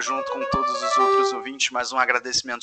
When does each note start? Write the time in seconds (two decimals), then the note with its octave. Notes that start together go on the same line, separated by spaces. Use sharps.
0.06 D5
0.17 C#5
0.29 B4
0.40 C#5
0.51 D5
0.62 D5
0.74 C#5
0.82 E5
0.90 D5
0.99 G4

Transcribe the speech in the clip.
junto com todos os outros ouvintes, mas um agradecimento